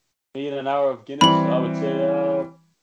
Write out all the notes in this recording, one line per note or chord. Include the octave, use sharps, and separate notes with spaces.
E3 G3 C4 B5 F#7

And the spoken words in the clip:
in an hour of Guinness, I would say uh,